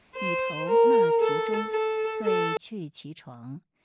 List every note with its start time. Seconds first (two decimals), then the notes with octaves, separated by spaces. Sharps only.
0.15 C5
0.68 A#4
1.20 A4
1.71 A4
2.24 A4